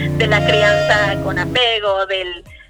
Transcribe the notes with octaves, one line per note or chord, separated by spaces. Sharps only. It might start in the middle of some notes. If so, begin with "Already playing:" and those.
Already playing: F2 D3 F3
D#5 F5
F2 C#3 E3